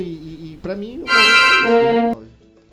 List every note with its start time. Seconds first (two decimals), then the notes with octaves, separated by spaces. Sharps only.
1.10 C6 E6 F6 G6 B6 D7
1.66 A#3